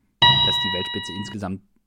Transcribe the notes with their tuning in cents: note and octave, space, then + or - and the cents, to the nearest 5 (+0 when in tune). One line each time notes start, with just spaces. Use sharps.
B5 -40